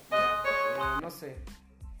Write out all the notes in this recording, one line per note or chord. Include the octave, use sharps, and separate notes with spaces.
D#5 G#5 C6 D#6 F#6
C#5
G#5 C6 D#6 F#6